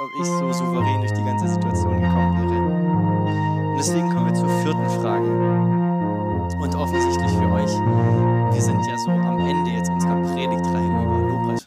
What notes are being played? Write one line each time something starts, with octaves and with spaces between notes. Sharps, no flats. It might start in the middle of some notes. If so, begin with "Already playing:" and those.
Already playing: C6
F3
F3
G#2 A#5
G#2
F3
F2
F3 A#5
F3
D#3
G#2
D#3 A#5
G#2
F3
A#2
F3 A#5
A#2
F3
F3
F3
G#2
F2
F2
F3 A#5
G#2
F3
A#2
F3
G#2
A#2 A#5
F3
F2 A#5
F2
F3
F2
F3
A#2
F3